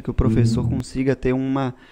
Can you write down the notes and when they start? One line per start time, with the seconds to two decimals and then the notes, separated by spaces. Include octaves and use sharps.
0.24 A2
0.37 A#2
0.55 E1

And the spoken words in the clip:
que o professor consiga ter uma,